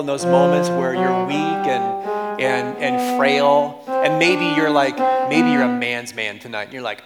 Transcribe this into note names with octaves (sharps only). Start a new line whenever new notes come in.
F3
F#3
G3
G#3
G#3
B3
C4
D4
C4
B3